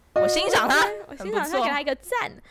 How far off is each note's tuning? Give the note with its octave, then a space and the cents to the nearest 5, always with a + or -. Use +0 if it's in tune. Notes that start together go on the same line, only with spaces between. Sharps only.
F#4 -45 D#5 -30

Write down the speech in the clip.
我欣赏他，我欣赏他，给他一个赞。